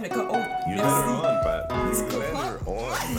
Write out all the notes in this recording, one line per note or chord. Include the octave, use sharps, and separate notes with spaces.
F#4
F#5
C#3 G#3
E5
B2 G#3
C#5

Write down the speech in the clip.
Je comme, oh, You merci. let her on, Pat. You Tu let her on.